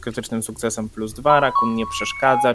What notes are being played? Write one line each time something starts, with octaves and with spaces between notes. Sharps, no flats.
B5
C#6
C#7
G#5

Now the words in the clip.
krytycznym sukcesem plus 2, Rakun nie przeszkadza,